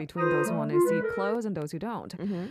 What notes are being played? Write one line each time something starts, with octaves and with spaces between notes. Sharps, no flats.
F4 A4 B4 C5 A#5 D#6
G3 A3
F4
G#3 B4
A4 A#4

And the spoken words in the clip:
between those who want to see it close and those who don't.